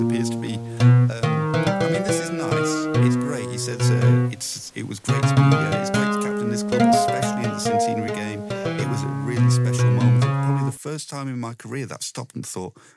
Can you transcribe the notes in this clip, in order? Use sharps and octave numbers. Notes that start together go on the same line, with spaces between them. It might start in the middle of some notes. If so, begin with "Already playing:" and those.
Already playing: A#2
B2
D#3
E3
G3
E3
G3
E3
D#3
B2
B2
B2
C#3
C#3
C#3
D#3
G3
G#3
B3
A#3
G#3
G3
G#3
G#3
A#3
G#3
G3
E3
C#3
B2
B2
B2
C#3